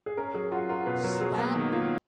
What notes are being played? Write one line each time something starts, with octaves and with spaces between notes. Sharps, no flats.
G#4
C#4 A#4
F#3 G#4
F4 F#4
F4 A#4
B2 B4
F#3 A#4
F#3 G#4
A#3 B3
D#3
A#3 F4